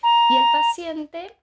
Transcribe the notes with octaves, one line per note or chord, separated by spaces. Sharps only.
A#5